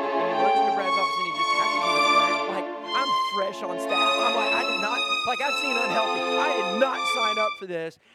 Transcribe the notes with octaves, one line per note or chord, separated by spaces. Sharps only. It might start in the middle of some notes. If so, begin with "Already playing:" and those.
Already playing: A3 C#4 F4 G#4
G5
C#6
A3 D4 F4 C#6
D6
C6
A3 C#4 F4
D#6
E6
D#6
C4 F4 A4 E6
D#6
D6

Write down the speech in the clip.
And he runs into Brad's office and he just tackles him to the ground. Like, I'm fresh on staff. I'm like, I did not, like, I've seen unhealthy. I did not sign up for this.